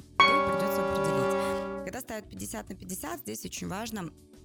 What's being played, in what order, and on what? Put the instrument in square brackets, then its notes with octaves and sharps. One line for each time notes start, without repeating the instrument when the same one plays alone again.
[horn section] G3 C#4 [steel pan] C#6